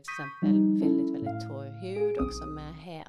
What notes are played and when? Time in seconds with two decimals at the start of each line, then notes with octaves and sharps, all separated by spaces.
0.08 C#6 D#6 G6 A#6 B6 D#7
0.42 F3 G3 D#4
0.80 C#4 E4 A4
1.22 A2 F5
1.94 G#4 D7
2.19 B1 C4 D#6